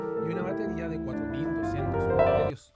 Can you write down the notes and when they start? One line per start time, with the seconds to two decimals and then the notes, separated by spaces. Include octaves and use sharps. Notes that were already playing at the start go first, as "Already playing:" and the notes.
Already playing: E3 G3 G4 A4 A#4
0.16 A2 A4
0.33 G4
0.41 G3
0.49 E4
0.65 D2
0.89 E3
1.13 D2 D4
1.30 E4
1.38 E3
1.45 E4
1.62 G1 F4
1.78 G4
1.86 F2
1.94 A#4
2.10 D3 C5
2.19 E5
2.26 D5